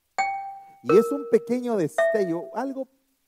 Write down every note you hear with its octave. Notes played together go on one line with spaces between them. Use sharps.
G5
A#4
E5